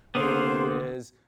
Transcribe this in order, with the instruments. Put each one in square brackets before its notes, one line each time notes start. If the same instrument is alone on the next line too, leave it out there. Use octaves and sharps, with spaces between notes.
[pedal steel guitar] D3 A#3 B3 [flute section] C5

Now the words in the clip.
who is